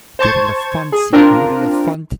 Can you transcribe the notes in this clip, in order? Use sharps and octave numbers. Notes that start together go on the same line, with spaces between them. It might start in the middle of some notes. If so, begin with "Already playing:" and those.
C5 A5 C#6 G#6
G#4
C4 D4 F4 A#4